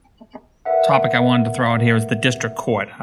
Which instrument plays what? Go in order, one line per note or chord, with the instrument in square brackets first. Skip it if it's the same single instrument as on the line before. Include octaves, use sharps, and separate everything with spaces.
[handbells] A#4 B4 E5 F#5